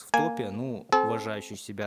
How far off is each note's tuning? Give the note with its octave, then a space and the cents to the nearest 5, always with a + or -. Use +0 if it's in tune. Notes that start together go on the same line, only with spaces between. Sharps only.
A#3 +0 G#5 +0
C4 +0 A4 -40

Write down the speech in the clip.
в топе, ну, уважающий себя